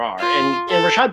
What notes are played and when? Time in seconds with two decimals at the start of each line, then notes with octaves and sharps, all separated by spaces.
0.18 F4
0.69 A4